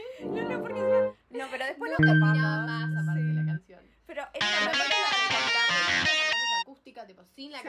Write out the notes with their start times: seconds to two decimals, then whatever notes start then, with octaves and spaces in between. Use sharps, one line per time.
0.20 F#1 B2 D3 G3 D4 F4
0.70 G#2 G#3 A#4 C5
1.99 D#3 G6
4.42 G#3
4.74 C#4
4.92 G#4
5.12 G4
5.31 C3
5.47 A#4
5.69 F3
5.87 F2
6.06 D#4
6.33 A#5